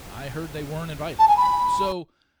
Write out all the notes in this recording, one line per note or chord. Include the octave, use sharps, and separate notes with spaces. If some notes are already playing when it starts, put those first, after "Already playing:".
A5
G#5
B5